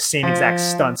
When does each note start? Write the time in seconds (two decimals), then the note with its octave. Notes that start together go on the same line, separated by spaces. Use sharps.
0.23 F3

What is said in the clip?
same exact stunt.